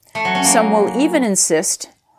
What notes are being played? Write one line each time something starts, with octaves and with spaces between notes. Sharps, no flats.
A3
F#3
C#4
A#3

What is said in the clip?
Some will even insist,